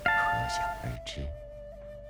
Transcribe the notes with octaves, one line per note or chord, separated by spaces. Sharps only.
F5 A5